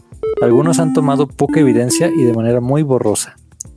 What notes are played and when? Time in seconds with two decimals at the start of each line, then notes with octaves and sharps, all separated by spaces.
0.23 A4
0.37 G#4
0.51 F4
0.64 C4
1.49 D4
1.91 E4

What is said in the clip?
Algunos han tomado poca evidencia y de manera muy borrosa.